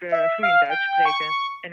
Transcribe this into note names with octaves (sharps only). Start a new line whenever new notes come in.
E5
F5
G5
C#6